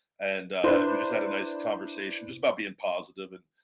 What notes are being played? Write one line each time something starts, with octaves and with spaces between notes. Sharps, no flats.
D4 E4 B4 C5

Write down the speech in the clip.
And uh, we just had a nice conversation just about being positive and